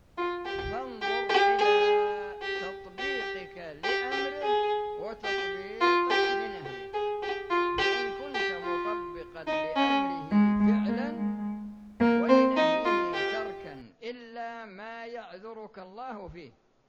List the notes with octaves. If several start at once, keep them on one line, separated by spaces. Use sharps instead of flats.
F4
G4
G4
G4
G#4
G4
G4
G4
G4
G#4
G4
F4
G4
G4
G#4
G4
F4
G4
G4
F4
D#4
C#4
G#3
G#3
A#3
G#3
A#3
C4
D#4
F4
G4